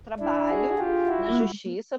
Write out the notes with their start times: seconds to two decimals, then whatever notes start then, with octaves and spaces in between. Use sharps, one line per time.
0.19 D4 E4
0.48 F#4 G#4
0.78 F4 G4
1.07 E4 F#4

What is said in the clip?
trabalho na uhum, justiça